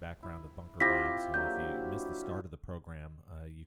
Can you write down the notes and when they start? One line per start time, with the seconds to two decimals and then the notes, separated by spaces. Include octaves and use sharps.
0.23 E4
0.80 C4 E4 F4 G4 A#6 B6
1.34 D3 F#3 A#3 G6